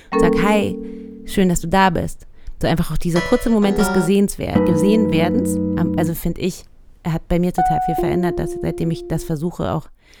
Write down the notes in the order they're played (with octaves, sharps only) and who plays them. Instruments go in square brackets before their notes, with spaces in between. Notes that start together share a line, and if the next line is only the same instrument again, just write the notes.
[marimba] G3 A#3 C#4 A4 A#4
[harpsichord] B4 C#5 D5 E5 B5 C6
E2
F#3 G3 A#4
[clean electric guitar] F#2 A3 D#4 B4
[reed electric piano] F#5
F4